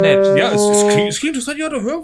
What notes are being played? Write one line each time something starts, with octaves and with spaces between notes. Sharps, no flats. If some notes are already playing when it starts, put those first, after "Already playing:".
Already playing: G3
G#3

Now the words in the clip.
nett. Ja, es, es, klingt, es klingt interessant. Ja, da hören